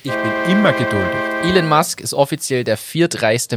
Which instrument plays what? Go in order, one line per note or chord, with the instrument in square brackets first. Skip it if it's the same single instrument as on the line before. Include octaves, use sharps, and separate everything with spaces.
[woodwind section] G#3 A3 E4 G4 C5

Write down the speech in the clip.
ich bin immer geduldig. Elon Musk ist offiziell der viertreichste